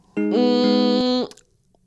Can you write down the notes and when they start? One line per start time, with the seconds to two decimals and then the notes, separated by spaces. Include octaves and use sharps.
0.17 G#3 D#4 G#4
0.63 G#3 D#4 G#4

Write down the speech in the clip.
Mm,